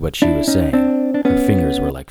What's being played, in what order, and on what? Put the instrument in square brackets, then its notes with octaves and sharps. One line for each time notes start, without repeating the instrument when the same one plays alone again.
[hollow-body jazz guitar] D4 E4
C#4 D#4
C4 D4
D4
B3 C#4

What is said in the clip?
what she was saying. Her fingers were like